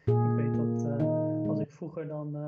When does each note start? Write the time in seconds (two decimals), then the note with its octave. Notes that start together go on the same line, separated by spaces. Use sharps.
0.07 A#2 G#4
0.54 A#3
1.00 D#3 D#4
1.45 G#3